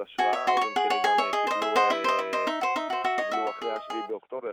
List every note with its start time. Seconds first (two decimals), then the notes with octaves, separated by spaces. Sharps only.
0.18 F#4 G#5
0.33 C#5 E5
0.47 F#4 C6
0.57 C#6
0.61 C#5
0.76 G#4 F#5
0.90 C#5 F#5
1.04 G#4 G#5
1.18 C#5 E5
1.33 G#4 D#5
1.47 C5 D#5
1.62 G#4 E5
1.76 C5 D#5 F#5
1.90 E4 E5
2.04 C5 D#5
2.19 E4
2.33 C5 D#5
2.47 D#4 E5
2.61 F#4 C5
2.76 D#4 E5
2.90 F#4 C5
3.04 F#4 E5
3.18 C#5 D#5
3.31 F#4 E5
3.47 C#5
3.62 G#4
3.76 D#5
3.90 G#4